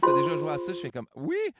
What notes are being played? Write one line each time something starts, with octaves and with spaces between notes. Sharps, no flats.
F4 G#4 C5 C6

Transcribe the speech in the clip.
T'as déjà joué à ça Je fais comme Oui